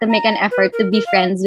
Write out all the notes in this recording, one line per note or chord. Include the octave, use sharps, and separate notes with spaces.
A#5
B4
A#4
A#4
F5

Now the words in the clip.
to make an effort to be friends